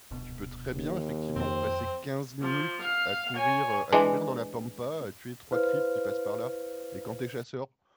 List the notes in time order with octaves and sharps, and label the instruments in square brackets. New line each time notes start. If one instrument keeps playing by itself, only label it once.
[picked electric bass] D1 C2 B2
[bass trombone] D#2
[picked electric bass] F2 F3 [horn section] C4
[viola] F3
F5
C#5 G#5
[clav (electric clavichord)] E3 G#3 D4
[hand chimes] E4 B4 C5 F5 F6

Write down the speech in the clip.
tu peux très bien effectivement passer 15 minutes à courir, euh, à courir dans la pampa, à tuer trois creeps qui passent par là. Et quand t'es chasseur,